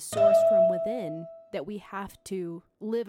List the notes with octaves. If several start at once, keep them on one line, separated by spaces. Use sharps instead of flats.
D#5 E5